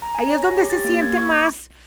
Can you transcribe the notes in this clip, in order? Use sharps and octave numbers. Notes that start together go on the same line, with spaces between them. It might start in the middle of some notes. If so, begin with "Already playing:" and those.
A#5
G#5
C#5
A#6
G4
A6
A#3
G#6
C#6
D6